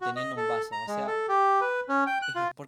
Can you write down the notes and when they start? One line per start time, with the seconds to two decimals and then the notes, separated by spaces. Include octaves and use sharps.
0.01 F#4
0.16 D#5
0.37 A4
0.72 A#5
0.88 G#3
1.07 A4
1.29 G4
1.61 B4
1.89 C#4
2.07 G5
2.22 F#6
2.35 F4